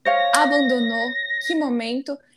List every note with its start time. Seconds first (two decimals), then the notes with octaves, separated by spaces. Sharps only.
0.05 C5 C#5 F5 A#6